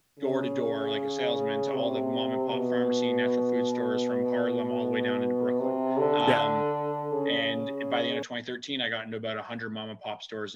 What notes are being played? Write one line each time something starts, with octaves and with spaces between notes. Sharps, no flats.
C#3
C3
B2
C3
D3
C#3